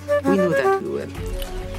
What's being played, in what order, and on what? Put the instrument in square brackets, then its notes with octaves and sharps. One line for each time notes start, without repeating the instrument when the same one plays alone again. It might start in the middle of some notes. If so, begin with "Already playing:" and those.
[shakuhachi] D5
C#4
D5
C#5
G4